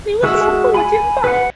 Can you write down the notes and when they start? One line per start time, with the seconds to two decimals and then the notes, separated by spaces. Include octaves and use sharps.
0.23 G#3 F#4 E5
0.74 G#5 B5
1.24 B4 F#5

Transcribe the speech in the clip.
你为什么要碰我肩膀？